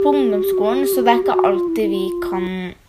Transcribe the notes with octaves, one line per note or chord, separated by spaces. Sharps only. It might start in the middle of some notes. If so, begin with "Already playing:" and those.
Already playing: G4
F#4
G4
F#4
G4
F#4
G4
F#4
G4
F#4
G4
F#4
F4
E4
E4
F4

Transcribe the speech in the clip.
på ungdomsskolen, så det er ikke alltid vi kan